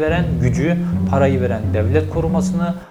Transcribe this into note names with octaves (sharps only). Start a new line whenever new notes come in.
E1 C#2 B2 E3
F3
F#2 D#3 F#3 G3
F#2 A3 C4
D#1 A1 D2
F#3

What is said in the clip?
veren gücü, parayı veren devlet korumasını,